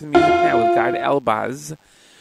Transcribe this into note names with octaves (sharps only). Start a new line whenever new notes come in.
F4